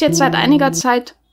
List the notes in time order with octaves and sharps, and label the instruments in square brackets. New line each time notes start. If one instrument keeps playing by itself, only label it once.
[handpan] E3 E4 F4